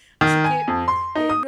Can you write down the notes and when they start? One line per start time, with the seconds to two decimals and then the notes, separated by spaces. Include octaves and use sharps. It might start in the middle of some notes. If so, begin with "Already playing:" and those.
0.21 D#3
0.44 G#5
0.68 F2
0.88 C6
1.15 D#4
1.30 D#6